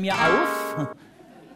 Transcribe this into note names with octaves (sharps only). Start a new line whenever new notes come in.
G#3 A#3 C#4 G4 A4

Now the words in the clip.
mir auf?